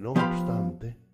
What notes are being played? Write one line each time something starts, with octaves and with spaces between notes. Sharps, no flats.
F3 B3 G4 C5 F5 B5